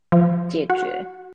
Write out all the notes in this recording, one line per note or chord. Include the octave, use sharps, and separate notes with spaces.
F3
F#4